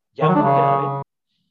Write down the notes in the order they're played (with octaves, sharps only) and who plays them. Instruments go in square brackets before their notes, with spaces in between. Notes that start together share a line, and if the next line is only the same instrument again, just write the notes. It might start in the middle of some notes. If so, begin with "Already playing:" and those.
[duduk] D#3
F#3
D4
C#3